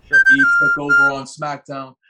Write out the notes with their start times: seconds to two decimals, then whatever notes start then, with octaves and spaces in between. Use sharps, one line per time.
0.13 G6
0.26 G6
0.39 G6
0.43 F6
0.89 F6